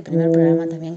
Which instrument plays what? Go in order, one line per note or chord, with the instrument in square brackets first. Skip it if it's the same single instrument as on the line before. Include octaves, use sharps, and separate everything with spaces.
[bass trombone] E3